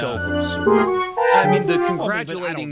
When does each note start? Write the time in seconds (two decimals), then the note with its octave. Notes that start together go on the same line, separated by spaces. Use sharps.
0.14 F2 D4 F#6
0.65 A#2 A3 G4 G#4 A#4 C6
0.83 F#4 C#6
1.16 A#4 B4 F5 G5 A5 A#5
1.43 D3 F#3 G#4 G5 B6
1.63 F4 G4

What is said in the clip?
self-absorbed. I mean, the congratulating